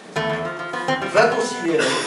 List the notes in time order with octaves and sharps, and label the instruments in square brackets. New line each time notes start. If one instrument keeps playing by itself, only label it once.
[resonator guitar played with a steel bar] E2 A3
E2
F3
F3
F3 B3
E2 C4
F3 G3
E2 A3
C3 B3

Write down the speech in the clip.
va considérer